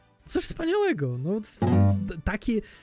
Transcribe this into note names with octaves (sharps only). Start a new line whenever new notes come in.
A#2
B2
G2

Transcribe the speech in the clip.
Coś wspaniałego. No, taki,